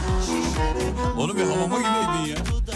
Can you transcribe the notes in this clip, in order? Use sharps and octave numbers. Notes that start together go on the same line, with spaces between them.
F#3
E2
D#3
B2
B3
D#2
F#2
F#3
B3
A3
F4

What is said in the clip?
Oğlum bir havama gideydin ya.